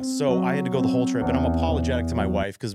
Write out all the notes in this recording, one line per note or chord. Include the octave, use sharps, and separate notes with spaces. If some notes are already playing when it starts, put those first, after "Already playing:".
Already playing: C4
F#3
C4
E2
E2
F#3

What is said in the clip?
So I had to go the whole trip, and I'm apologetic to my wife because